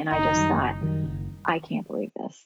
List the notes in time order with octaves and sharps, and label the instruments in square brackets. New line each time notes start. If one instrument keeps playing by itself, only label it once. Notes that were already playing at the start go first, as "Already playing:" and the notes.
[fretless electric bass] F#1 [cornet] D#4
[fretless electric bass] F#2 D#3 G3
F#1
F#2 D#3 G3
F#1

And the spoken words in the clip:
And I just thought, I can't believe this.